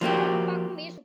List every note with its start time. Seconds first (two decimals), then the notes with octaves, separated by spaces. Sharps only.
0.01 F3 A#3 F#4 G4